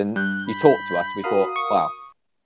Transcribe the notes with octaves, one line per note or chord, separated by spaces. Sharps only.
G2 F#6 G6
B5
F#4 A#4 F5 D#6
C#6